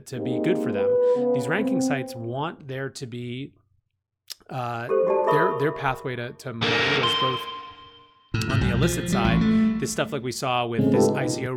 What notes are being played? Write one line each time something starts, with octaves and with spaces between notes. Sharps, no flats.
G#3 A#3 C4 D#4 G4
B4
C#3 B3
C4
G4 A4 C5
F#4 G4 D5 A5
G#4 A#4 E5 B5 C#6 D#6
D3 A#3
C6
A2
G#2
B1
F3
G3
A1
A3
A2 C#3 G#3 A3 C4 C#4
D#4 F4 G4 A4 B4
D#4
B2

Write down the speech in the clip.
to be good for them. These ranking sites want there to be uh, their their pathway to, to money was both on the illicit side this stuff like we saw with this ICO